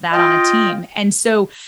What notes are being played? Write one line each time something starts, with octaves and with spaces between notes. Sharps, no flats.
F4 D#5 G5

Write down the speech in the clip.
that on a team? And so,